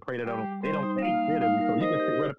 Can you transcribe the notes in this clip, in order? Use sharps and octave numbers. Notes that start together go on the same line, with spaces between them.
G3 G4
G3
G3 C5
D#4
A#3 F5
G3
D#4 F5
A#4
C5 D#5
G4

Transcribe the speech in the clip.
prey that don't. They don't. They ain't scared of you. So you can sit right up